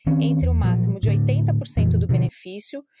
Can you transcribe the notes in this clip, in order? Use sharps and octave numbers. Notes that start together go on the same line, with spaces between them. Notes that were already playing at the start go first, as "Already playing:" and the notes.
D#3 C4 C#4
E2
A#2 F3 F#3
A2 D3
F2 A#2 E3
B2 D3 E3 F3